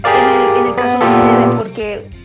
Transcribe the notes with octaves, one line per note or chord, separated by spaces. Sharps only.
G4 G#4 A#4 D5 F5
B3
A#2 B3 F4 G4 A4